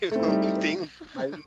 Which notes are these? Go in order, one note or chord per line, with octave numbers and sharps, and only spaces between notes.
G3 A3 C4 D#4 E4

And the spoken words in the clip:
Eu não tenho